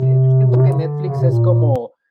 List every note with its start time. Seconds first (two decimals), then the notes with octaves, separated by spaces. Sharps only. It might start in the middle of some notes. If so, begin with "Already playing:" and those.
Already playing: C3
0.47 B2
0.57 C3
0.67 C#3
0.77 D3
1.08 C#3
1.18 C3
1.28 A#2